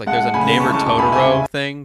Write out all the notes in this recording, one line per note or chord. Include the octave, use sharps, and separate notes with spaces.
G#3 F#5 A5
C#3 G#5 B5
E3 A5 C#6
A5 C#6
E2 A5 C#6
G#5 B5
C#3 E5 G#5